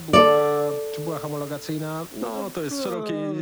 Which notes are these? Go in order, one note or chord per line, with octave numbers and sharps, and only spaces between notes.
A4 D5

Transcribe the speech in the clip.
była, czy była homologacyjna? No, to jest szeroki